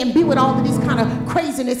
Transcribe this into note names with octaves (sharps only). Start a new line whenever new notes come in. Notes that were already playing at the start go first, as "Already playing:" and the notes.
F1 A#2 D#3 A3 B3